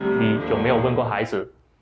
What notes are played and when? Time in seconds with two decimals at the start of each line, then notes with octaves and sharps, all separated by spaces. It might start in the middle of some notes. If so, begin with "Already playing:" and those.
Already playing: D2 C3 G3
0.37 D#2 D3 F3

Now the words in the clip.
你有没有问过孩子，